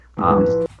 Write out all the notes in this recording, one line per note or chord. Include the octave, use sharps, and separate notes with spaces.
A1
F3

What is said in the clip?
Um,